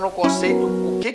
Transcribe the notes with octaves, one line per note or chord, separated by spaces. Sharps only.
F#3 C#4 E4
B3 F#4 A#4
F#3